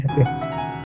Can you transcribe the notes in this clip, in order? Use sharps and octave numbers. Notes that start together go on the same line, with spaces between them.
E1 D#2 C#3 G#5
F#5
E5
A#5
G#5